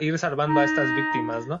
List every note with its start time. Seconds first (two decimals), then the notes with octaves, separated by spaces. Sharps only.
0.47 D#4